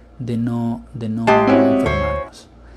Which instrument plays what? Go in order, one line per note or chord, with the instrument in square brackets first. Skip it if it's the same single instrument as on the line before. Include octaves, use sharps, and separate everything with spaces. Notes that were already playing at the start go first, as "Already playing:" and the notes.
[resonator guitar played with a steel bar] G#3 G4 [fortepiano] A5
[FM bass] C4 [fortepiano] C#4 E4 F#4
[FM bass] D2 [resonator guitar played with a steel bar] C5 C#5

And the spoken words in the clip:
de no, de no enfermarnos.